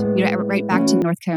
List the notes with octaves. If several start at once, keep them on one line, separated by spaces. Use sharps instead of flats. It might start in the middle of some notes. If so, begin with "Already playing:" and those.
Already playing: A2 G#3 B3
E3 A3 C#4 F#4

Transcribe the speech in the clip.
You know, right back to North